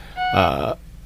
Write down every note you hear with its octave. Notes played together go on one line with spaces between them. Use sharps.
F#5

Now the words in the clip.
uh,